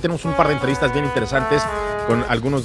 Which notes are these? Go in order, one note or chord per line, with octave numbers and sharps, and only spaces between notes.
C#4
B3
A3
G#3